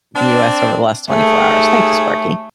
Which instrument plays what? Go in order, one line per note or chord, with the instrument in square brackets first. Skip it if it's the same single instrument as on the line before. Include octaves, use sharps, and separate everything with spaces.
[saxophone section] C4 D4
[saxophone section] D#2 G#4 [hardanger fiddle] A3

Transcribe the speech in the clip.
the US over the last 24 hours. Thank you, Sparky.